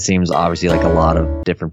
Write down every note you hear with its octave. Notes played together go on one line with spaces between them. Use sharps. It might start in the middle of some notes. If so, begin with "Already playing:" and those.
A#4
D2 C#4 D4 E4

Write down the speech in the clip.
seems obviously like a lot of different